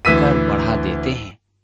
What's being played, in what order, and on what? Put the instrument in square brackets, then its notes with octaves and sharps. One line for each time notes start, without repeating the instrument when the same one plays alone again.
[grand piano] D2 E3 E6 B6 D#7